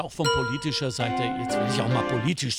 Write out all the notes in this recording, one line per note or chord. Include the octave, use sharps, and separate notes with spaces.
A#4 B5 F6
C4 F4 F#5
G#3 D4 G4
F3 F4 C5 D5